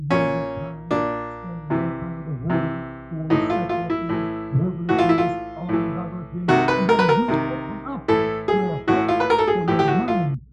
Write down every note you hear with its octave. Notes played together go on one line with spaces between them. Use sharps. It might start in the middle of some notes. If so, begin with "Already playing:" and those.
A#2 C#4
A#2 D4
C3 E3
C3 E3
A2 E3 D#4
F4
F4
E4
A2 E3
A2 E3 F#4
F4
E4
F4
A2 E3
C3 D#3 F#4
B4
A#4
B4
A#4
C3 D#3
A2 E3 A4
G#4
A2 E3 F#4
F4
B4
A#4
A4
G#4
A2 E3 G4
G4
F#4
F4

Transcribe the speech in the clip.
use your time spending more time with the world all secular things, worldly things, ungodly things, and then you open up your heart or your mind